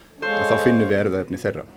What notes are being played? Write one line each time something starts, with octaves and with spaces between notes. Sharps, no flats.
G#3 A4 C5 C#5 F5